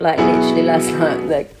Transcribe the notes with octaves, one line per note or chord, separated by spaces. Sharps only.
B2 F#3 B3 E4 F#4 G#4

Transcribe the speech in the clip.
like literally last night like